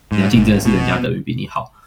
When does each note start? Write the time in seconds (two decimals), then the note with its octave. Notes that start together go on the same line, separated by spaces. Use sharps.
0.12 G#2
0.36 G#1
0.65 B2